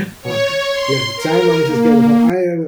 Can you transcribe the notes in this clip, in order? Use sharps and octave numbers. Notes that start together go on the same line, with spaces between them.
C#5
C6
A#4
A#3